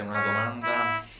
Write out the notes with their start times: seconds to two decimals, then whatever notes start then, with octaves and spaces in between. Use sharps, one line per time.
0.14 C#4
0.63 E4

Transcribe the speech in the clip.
una domanda